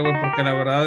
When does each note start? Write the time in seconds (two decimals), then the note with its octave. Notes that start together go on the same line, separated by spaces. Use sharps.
0.05 F#4
0.15 D#4
0.24 G4
0.33 A#4
0.43 F#4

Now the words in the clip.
güey, porque la verdad